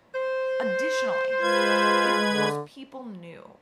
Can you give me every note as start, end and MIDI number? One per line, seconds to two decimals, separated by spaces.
0.15 2.28 72
1.41 2.49 56
1.41 2.22 65
1.41 2.49 71
1.41 2.49 92
2.30 2.60 50